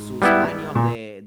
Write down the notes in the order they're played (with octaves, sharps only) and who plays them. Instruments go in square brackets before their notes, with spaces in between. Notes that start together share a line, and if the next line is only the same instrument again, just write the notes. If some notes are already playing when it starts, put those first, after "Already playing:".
Already playing: [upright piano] G#2
[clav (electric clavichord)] G3 B3 E4
[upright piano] A#2